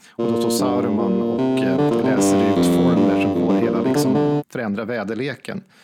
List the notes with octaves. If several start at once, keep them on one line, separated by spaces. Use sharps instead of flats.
A#2
G2
A#2
C3
D3
A#2
C3
G2
F2
G2
F2
G2
A#2
A#2
C3
D3
C3
D3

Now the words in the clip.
Och då står Saruman och läser ut formler som får hela liksom förändra väderleken.